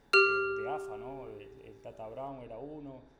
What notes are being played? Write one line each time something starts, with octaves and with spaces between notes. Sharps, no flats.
G4 F6